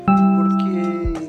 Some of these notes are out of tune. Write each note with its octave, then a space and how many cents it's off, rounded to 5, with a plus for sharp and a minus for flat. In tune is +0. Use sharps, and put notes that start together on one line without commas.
G3 -15 G5 +25 E6 +0